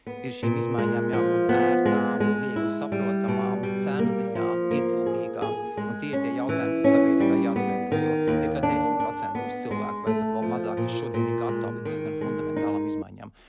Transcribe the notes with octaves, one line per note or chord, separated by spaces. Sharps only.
B3
A#2
G#3
F3
B3
G#3
G#3
E4
G3
B2
G3
A#3
F3
A#3
G#4
G#4
G#3
C#4
E3
C#4
G3
B3
D#3
D#2
D4
D4
B3
G#3
A3
F3
A#2
A#2
G#3
D#3
G#3
D#4